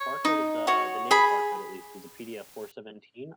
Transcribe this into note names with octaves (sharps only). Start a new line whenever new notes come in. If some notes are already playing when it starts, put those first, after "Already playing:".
Already playing: C#5
D#4
F#4 C#5
G#4 B5